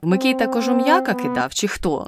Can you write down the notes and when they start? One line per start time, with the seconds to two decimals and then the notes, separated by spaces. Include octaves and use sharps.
0.11 C4
0.57 C4
1.05 B3